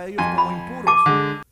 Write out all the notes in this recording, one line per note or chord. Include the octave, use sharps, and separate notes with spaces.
F2 G#5 C6
B5
A5 D6
D3 G#3